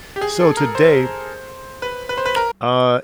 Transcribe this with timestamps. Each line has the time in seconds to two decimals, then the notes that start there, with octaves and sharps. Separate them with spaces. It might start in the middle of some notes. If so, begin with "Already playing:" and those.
0.16 G4
0.21 G#4
0.40 A4
0.57 A#4
0.75 C5
1.82 B4
2.09 B4
2.18 C5
2.26 B4
2.36 A#4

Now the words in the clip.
So today, uh,